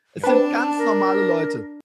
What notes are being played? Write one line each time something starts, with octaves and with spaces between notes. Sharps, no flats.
C4 D4 B4 A5
A#4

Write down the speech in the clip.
Es Ja. sind ganz normale Leute.